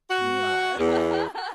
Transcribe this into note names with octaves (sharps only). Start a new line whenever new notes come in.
F#4
E2